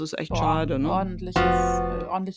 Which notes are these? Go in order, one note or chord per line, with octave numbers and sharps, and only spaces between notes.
D1 A2
F1 F3 B3 F#4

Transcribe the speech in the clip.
ist echt boah, schade, ne? ordentliches, äh, ordentlich